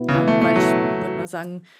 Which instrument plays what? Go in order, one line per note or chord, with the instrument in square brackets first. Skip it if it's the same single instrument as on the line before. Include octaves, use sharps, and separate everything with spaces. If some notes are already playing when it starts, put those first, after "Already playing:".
Already playing: [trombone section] B2 B3 E4
[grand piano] C#3
E3
A3
A3
F#3